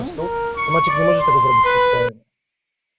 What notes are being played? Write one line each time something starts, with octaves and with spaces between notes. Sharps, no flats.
A#4
C#6
D5
C6
B4